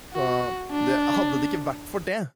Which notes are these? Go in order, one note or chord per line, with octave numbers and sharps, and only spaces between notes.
F#4
D4